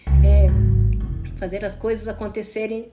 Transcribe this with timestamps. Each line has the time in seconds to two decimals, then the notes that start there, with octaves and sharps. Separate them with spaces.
0.07 C#2
0.48 G#1 F#3
1.00 E1